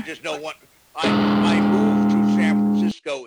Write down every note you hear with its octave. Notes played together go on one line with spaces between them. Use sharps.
G#3 D4 G#4 C5